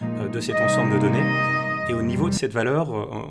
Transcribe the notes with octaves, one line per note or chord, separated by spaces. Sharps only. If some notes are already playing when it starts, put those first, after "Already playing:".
Already playing: A#2 F3 G#3 D#4
C3 G3 A#3 D#4 D#5
D#5
F2 C3 G3